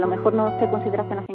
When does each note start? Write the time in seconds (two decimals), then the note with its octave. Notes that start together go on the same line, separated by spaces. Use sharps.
0.04 A2 F#3 A3
0.47 F#5
0.59 A2 F#3 A3 F5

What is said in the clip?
lo mejor no se considerasen a sí